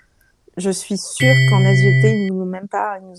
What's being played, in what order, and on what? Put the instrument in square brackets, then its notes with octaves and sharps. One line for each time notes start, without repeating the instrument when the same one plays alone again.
[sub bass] C3 [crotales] B6 C#7 G7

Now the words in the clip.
je suis sûre qu'en SVT, ils n'ont même pas,